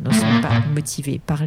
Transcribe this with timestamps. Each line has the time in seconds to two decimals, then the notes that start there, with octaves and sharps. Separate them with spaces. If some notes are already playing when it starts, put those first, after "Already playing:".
0.11 A2
0.21 A2
0.31 A#2
0.50 A#2